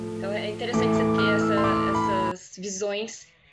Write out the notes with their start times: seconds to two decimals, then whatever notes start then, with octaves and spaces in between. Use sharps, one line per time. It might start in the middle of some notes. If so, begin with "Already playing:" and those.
Already playing: A2 F3 A3
0.73 A2 E3 A3 D6
0.96 D6
1.18 F6
1.41 E6
1.57 C6
1.64 D6
1.95 B5